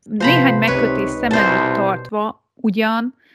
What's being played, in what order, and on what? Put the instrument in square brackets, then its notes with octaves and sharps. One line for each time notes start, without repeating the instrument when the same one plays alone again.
[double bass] C3 B3 [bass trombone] F3 [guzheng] C5 A#5 B5
[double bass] C#2 D#4 [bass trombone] C3 [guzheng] B4 C#5
[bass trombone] C2 [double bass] B2 [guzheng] C5 A5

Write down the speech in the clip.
Néhány megkötés szem előtt tartva ugyan